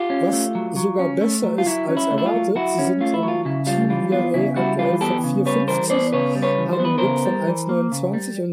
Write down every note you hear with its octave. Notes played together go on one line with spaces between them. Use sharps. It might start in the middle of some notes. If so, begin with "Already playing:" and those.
Already playing: F4 G4
C#4
A3
F#3
F#3
C#4
A3
F#3
F4
F#3 E4
C#4
E4
A3
E4
F4
F#3
F#3 E4 F#4
C#4
A3 F4
E4
F#3
F4
C#3 E4
G3 F4
E3 F4
B3 F4
C#3 E4
G3 E4 F#4
E3 F4
B3 G4 A4
C#3
G3 B4 C#5
E3 A#4 C5
B3 C5 D5
C#3 B4 C#5
G3
B4 C#5
E3
C5
B3
B4
C#3 A#4 C5
G3
E3
A#3
C#3
G3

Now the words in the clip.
was sogar besser ist als erwartet. Sie sind ein Team ERA aktuell von 4,50, haben einen Whip von 1,29 und